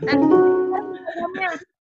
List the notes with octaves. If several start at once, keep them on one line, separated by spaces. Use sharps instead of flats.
A4
C#4
D#4
F#4